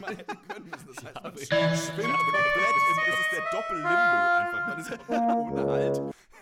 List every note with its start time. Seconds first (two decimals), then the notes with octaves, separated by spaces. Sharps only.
1.52 E3 D5
2.04 C#6
2.33 D5
2.59 C#6
2.98 D#5
3.45 E5
3.84 F4
5.09 A#3
5.49 C#2